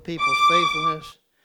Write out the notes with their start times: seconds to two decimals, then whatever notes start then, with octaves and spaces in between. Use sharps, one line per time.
0.20 D6